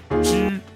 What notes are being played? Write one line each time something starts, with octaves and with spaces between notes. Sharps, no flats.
D#2 D#3 A#3 F4 G#4
G#4